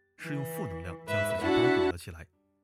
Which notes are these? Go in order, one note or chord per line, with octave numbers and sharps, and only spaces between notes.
E3
G#2 B4 E5
D4 E4 F#4 F#5 A5